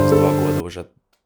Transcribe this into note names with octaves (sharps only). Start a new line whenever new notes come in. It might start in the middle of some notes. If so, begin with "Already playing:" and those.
Already playing: G2 D3 C5 D5
A4